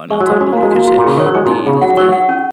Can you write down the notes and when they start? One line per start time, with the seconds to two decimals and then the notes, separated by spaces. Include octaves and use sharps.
0.10 G#3 C#6
0.20 F#3
0.26 G#3 F#4
0.41 C#4 F#4
0.53 A#3 F#4
0.63 G#3
0.72 A#3 F#4
0.87 F#4
0.98 A#2
1.04 C#3 G#4
1.17 D#3 C#5
1.26 F#3
1.35 G#3 G#4
1.46 A#2
1.51 D#4
1.66 C#3 G#4
1.81 F#3 F#5
1.97 F#3 C#6
2.12 F#5
2.29 C#4